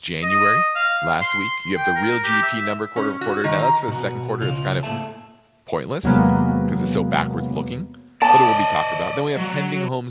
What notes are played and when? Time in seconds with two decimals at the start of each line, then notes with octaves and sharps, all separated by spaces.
0.23 D#5
0.76 F5
1.21 C6
1.77 G5
1.96 A#4
2.24 G4
2.43 E5
2.96 C#4
3.21 F#4
3.44 D#3
3.59 A#5
3.88 B2 F#4
4.41 C#3 F4
4.83 A2 A#3 G#4 A4 E5 A5
6.03 E2 C3 F#3 G#3 A#3 B3
8.22 D5 D#5 A5
9.37 F#3